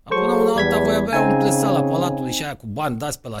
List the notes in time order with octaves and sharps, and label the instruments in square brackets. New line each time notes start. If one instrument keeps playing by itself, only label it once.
[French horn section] F#3 G#4 A4 [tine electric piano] C5 C#6
[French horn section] E2 [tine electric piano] G3 G#6 B6
[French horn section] C#3 [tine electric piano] C4 D#4 G#5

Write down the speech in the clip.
Până una alta voi avea umple sala palatului și aia cu bani dați pe la